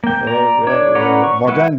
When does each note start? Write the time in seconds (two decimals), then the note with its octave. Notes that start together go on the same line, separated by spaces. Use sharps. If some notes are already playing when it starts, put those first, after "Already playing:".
0.04 A#3 G5
0.27 D5 A#5
0.67 D4 C#5 D5
0.95 C#4 B4 D5 F#5 A#5
1.24 C#6
1.48 G#3 E4 B4 F#5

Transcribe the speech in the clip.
e, ve e, modern